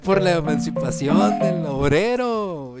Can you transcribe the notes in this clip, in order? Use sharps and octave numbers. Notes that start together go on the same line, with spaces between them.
D3 D5
F3 A#3
E3
G#3 B3 D4
F#5
F5
E3 E5